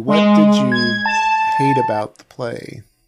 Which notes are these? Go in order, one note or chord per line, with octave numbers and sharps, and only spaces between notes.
G#3
G#6
A5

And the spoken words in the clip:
What did you hate about the play,